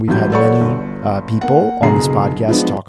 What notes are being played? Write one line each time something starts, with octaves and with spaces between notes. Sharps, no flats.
A1 E3 F#3 G3 G6
A4 C#5 D5 F#5 C#6
G1
A#3 F#5
F#1 B2 D3 G#4 A#5 C7
F3 G#3 B3 D4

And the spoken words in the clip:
we've had many uh, people on this podcast talk